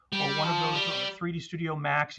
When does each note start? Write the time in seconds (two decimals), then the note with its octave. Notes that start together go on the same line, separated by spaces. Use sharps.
0.12 G3
0.44 F3
0.75 G3